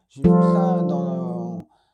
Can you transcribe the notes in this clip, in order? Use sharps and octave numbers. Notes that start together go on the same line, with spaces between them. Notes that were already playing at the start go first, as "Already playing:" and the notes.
F3 G3 F4 A4